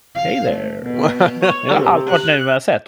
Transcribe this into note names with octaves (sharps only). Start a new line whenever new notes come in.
F5
A3
B2
C#5
C3
F#6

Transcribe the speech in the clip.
Hey there! Jag har alltid varit nöjd med vad jag har sett.